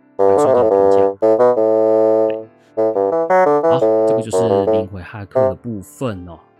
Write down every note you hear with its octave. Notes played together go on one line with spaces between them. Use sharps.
G2
D3
C3
B2
A2
G2
A2
B2
A2
A2
G2
E3
F#3
D3
E3
A2
F#2
G2
A2
C3